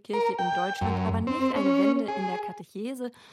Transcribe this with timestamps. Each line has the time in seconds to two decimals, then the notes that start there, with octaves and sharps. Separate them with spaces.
0.14 A#4
0.39 G5
0.81 F#2
1.27 C4
1.56 C#4
2.08 G#4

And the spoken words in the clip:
Kirche in Deutschland aber nicht eine Wende in der Katechese